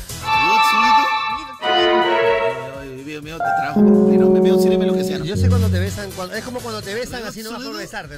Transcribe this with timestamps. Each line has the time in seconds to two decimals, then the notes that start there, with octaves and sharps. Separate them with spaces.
0.25 A5 C#6 D6 E6
1.62 A3 F4 D#5 F#5 B5
2.03 A#4 C#5 E5
3.40 F5 G5
3.76 F#3 G#3
5.35 F#2